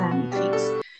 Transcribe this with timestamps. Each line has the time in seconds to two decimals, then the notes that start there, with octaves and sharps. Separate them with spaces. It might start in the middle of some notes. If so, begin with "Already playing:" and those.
Already playing: B2
0.11 F#4
0.32 G3 D4 G4
0.53 A4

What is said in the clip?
la maîtrise.